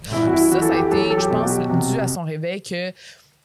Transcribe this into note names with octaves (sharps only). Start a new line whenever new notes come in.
E3 E4
F#4
E4
E3 F#4
A4
G4
F#3 A4
A4
G4
B2 G4
F#4
C3